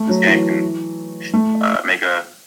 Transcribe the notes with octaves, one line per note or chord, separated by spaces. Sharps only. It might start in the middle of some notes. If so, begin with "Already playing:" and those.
Already playing: A3
F#3
E3
A3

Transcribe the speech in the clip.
this game can uh, make a,